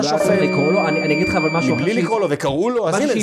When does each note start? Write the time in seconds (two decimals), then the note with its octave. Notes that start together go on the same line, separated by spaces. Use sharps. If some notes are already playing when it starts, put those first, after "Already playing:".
0.20 F#3 D#4 D5 D7